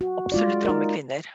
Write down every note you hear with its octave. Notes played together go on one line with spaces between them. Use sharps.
F#4
G#3 F4 D5
D#4 A#4